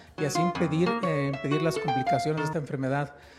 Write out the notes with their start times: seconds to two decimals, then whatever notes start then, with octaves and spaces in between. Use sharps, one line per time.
0.18 F#3
0.35 F4
0.55 F2
0.86 A#3
1.03 C#5
1.33 E5
1.51 F#4
1.76 A4
1.88 G5
2.06 F5
2.37 D#3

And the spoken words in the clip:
y así impedir, eh, impedir las complicaciones de esta enfermedad.